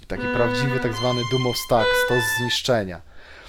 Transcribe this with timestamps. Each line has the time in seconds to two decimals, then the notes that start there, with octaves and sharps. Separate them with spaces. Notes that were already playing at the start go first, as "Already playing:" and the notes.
0.17 B3
0.95 C6
1.77 B4
2.10 A5